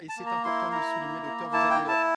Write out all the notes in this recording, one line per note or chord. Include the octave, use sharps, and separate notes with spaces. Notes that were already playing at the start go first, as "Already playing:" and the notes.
A5
A#3
A#5
E4 C6
E4 A#5
A#3
A#3
E4 A5
G5
E4
A5